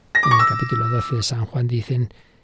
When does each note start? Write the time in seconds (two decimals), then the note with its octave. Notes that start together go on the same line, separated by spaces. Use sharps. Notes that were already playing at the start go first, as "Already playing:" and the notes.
0.15 A#6
0.23 D6
0.31 C#6
0.39 E6